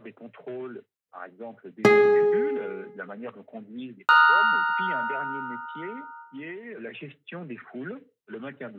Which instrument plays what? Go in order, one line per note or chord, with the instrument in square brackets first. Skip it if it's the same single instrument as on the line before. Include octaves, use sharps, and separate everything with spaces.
[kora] G#4
[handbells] A#5 D#6 F6 F#6